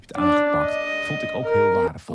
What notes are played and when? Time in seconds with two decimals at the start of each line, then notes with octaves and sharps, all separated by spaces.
0.16 D4
0.63 D#5
1.44 A#4